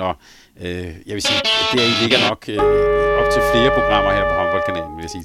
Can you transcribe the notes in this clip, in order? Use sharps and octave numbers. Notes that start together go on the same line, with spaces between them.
C#4 D4
A3
G2 E5
B2 G3
G1 G#4 D5